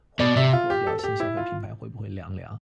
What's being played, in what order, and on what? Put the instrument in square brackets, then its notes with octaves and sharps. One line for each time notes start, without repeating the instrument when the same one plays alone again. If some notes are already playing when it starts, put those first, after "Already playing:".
[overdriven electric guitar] B2 [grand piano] D5
[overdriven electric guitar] C3 [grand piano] E5
[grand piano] F4
G4
A4
A4
G4
E4
F4